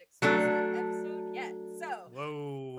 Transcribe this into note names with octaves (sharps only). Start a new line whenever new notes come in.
F#3 A3 D4 A4